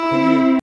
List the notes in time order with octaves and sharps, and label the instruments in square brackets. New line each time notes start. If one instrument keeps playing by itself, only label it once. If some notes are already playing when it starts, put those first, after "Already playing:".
Already playing: [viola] E4
[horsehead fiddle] C4